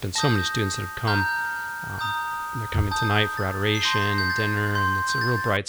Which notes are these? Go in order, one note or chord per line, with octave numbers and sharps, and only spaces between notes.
A5 D#6 G6 A#6
A#5 F6 G6
A#5 D#6 G6
A5 D#6 G6
A6
C7
A5 C6 G6 A#6
G6
A6
C6 G6
G6
A6